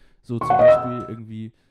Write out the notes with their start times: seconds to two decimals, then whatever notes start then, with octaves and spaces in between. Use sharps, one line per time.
0.41 C#6
0.50 F#5
0.59 D#5
0.68 E6